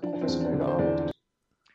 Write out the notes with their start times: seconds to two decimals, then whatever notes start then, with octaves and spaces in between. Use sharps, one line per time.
0.03 F3 D4
0.13 D4
0.21 C4
0.28 E2
0.41 D4
0.53 D3
0.67 C5
0.78 E2 D4 D5